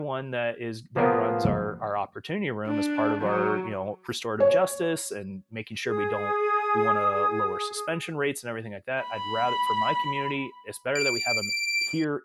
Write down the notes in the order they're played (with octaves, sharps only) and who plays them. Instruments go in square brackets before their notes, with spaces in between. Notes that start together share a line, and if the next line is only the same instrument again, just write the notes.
[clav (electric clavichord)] F3 A#3 B3 F4 G#4 A#4
[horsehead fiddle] D4
F#3
[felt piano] C#5
[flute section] G#4 D#6
[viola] B5
[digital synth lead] D7